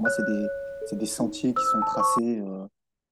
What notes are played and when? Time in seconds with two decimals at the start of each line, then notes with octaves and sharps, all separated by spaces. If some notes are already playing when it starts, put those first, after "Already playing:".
0.05 C#5 F#6
0.43 C#5
0.81 A4
1.19 D#4
1.56 C5 E6
1.82 A5
1.95 C5
2.00 C#6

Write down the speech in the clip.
moi, c'est des, des sentiers qui sont tracés, euh,